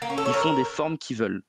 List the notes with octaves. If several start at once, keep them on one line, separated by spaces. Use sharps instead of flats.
A#3
C#4
A4
C#5
A#4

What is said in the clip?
ils font des formes qu'ils veulent.